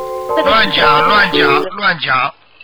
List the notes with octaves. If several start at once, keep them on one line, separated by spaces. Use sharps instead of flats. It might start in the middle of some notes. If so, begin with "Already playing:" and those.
Already playing: F#4 A4 C5 G5 C6
A#4 D5 A5 C6
A#4 D5 A5 C6
D4 F#4 A4